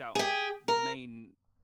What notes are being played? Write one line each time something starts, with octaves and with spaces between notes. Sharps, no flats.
G4 G#4
A#4